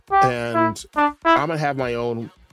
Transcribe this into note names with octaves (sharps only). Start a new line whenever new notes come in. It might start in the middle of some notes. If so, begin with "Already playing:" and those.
G4
E4
D4
E4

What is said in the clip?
and I'm gonna have my own